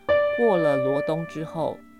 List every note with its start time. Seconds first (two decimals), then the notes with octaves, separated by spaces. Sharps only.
0.09 D5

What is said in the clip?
过了罗东之后，